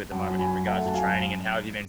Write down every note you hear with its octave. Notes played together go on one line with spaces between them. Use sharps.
F#2 F#5 A5
F#3
G#5 B5
F#2
A3 F#5 A5
F#3 A5
F5 G#5
F#2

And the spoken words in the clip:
at the moment in regards to training, and how have you been